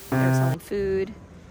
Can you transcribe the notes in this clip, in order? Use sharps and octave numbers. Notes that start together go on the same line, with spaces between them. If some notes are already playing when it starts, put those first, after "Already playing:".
C3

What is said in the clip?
They were selling food,